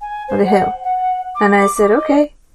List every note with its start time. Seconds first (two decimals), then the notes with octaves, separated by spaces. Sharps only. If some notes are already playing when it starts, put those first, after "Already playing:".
0.01 G#5
0.28 C5
0.45 F#5
0.84 F#5
1.35 D6
1.81 D6
1.97 D#5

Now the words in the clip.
or the hill. And I said, okay.